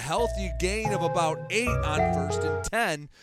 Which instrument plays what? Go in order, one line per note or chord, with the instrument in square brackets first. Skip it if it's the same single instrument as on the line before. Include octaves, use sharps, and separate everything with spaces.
[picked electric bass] A#1 [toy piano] D#5 E5
[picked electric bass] B2 D3 D#3 [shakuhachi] C5 [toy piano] G#5
[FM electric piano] C2 D#5 D6 [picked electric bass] F#2 B2 [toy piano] B4 [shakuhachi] C#5
[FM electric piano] F3 [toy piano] A4 E5 F#5 [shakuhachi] G5
[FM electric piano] G#4 [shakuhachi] A#4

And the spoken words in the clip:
healthy gain of about eight on first and 10.